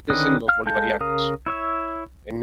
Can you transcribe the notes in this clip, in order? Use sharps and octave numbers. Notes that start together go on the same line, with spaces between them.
D3 D#3 C#4 B4 D#5
F5 F6
G#3 A4 F5 A5 G6
C#3 A#4 F5 D#6
E4 C#5 E5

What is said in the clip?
que es el, los bolivarianos, en